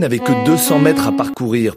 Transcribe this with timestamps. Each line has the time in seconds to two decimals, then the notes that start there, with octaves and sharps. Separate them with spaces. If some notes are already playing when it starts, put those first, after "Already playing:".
0.19 B3
0.66 C#4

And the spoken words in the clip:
n'avaient que 200 mètres à parcourir